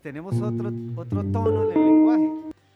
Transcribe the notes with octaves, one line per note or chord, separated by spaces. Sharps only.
A#2
G2
A4
D#4